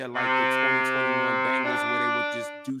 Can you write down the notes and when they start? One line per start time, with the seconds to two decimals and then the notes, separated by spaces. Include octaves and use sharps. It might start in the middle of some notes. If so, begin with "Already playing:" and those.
0.15 C3
1.65 D4